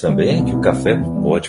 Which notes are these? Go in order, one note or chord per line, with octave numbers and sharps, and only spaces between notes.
G3
B2
C2
E4
C3
E3
E2
G3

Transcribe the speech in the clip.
também é que o café pode